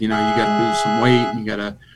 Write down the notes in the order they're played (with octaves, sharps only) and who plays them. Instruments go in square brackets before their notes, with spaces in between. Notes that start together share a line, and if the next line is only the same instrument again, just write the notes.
[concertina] G#4 E5 F#6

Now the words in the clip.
you know you got to lose some weight and you got to